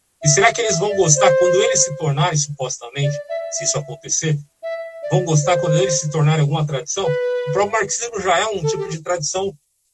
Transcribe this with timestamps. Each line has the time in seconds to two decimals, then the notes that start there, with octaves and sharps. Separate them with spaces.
0.22 E5
0.62 E5
0.89 D5
1.16 C5
3.03 D5
3.29 E5
3.55 E5
4.63 E5
5.03 D5
5.43 C5
7.03 B4
8.63 A4
8.78 G4